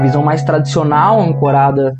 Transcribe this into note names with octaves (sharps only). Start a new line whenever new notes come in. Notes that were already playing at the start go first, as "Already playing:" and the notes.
Already playing: C#3 G#3 B3 E5 F#5
C#3 G#3 B3
A5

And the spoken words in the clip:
visão mais tradicional ancorada